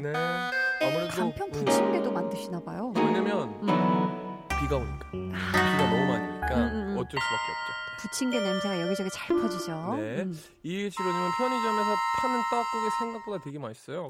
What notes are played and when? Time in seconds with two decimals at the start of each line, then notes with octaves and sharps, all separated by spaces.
0.14 B3
0.52 C5
0.81 D#4
1.67 G#3 A#3 C#4 D#4 F4 G4
2.95 A3 A#3 D#4 F#4 G#4
3.68 D3 E3 F#3 B3 D#4 E4
4.50 C#2 G4
5.13 F#2 F#3
5.54 F#3 D#4 F#4 A6 B6
5.79 D4 A4
6.42 D2 F#5 G#5
7.17 D#5 A#5 C6 F6 B6
8.32 D5 D7 G7
9.30 D4 F4
10.97 A#5 C6 E6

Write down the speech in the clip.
네. 아무래도. 간편 음, 부침개도 만드시나 봐요. 왜냐면, 음. 비가 오니까. 아, 비가 너무 많이 오니까 음, 음, 음. 어쩔 수밖에 없죠. 네. 부침개 냄새가 여기저기 잘 퍼지죠. 네. 음. 이일치로님은 편의점에서 파는 떡국이 생각보다 되게 맛있어요.